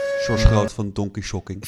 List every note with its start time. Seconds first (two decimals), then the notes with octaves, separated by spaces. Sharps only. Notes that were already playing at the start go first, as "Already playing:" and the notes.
Already playing: C#5
0.33 A2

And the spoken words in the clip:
George Groot van Donkey Shocking.